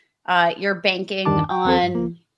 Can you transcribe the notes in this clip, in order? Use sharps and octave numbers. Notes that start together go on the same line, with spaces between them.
E2 G2 D#3 D4 A5 D6
G5
E2 C4 A4 C5
G2
C#2 A#3